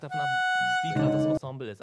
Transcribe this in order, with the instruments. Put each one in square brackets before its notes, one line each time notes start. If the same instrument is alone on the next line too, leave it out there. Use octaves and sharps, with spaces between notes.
[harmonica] F#5
[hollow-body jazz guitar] C#2 D3 [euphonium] D#4